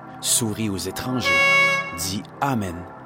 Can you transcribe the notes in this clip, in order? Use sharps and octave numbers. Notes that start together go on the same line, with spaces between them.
C#5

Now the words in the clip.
souris aux étrangers, dis Amen